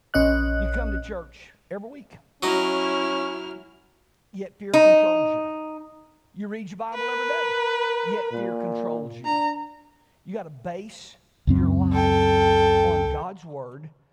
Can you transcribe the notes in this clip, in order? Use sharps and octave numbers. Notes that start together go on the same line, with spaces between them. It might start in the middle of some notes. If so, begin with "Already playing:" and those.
A#1 C#4 D#5 F#6
F#3 C#4 E4 D#5 F6
D#4
A#4 B4
A#2
D4 A#5
C#2 F#2 C4
A4 G5